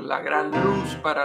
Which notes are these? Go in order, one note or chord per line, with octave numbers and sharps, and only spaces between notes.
G4 C#5
E2 C3 D#3 C5 F5 A#5